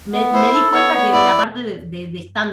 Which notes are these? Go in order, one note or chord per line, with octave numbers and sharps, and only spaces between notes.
B3
E4 C5
A4
B3 C#5
B3
E4 D5